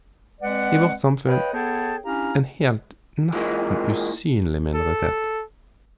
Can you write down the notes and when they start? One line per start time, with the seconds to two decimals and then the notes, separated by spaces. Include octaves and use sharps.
0.41 G#3 C4 B4 D5 F#5
1.26 B4 C#5 D#5 F5 G5
1.52 B3 G#4 A4 C#5 G5 A5
2.04 C#4 D4 E4 G4 F5 A#5
3.33 E3 F3 G#3 A#3
4.74 A4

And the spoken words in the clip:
I vårt samfunn en helt nesten usynlig minoritet.